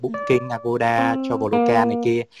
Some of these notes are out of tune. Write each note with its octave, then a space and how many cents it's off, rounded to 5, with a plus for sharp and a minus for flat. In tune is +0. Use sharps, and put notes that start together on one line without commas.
D5 -30
C4 +20
A#3 +25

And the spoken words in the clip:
Booking, Agoda, Traveloka này kia.